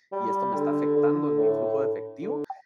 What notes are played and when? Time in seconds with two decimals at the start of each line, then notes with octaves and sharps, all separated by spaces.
0.12 G3
0.54 D3
0.96 D3
1.38 A2
2.22 D3